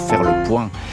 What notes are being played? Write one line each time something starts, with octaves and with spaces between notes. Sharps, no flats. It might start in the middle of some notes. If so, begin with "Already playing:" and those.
Already playing: F3
F2 A4
F4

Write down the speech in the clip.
faire le point.